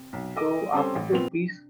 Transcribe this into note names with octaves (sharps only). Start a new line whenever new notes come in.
B1
A4 D#5 D6
G3 C4 C#4 G4 A4 C5
A1
A#2 B3 C4 F7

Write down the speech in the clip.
तो आप उसको प्लीज़